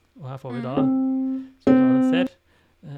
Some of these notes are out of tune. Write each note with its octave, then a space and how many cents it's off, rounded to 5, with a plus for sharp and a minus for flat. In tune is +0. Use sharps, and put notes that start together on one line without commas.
C4 +10
C4 -20